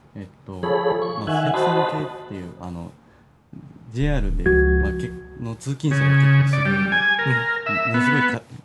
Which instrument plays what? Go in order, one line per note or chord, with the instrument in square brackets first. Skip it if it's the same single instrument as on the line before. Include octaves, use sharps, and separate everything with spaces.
[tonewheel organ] F3 G#4 A4 C#5 B5
C#6
D#3 E5 F#5 G#5
F#4 C5 D#5 A5 B5
[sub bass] D1
[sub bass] C#2 [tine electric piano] F3 F#4 G#6
[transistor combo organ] C#3
D5
G3
G#5
A#4
E5
B3